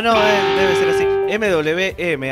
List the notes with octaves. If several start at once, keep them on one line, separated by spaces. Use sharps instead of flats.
G4 G5 A5 A#5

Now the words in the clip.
no, es- debe ser así. MWM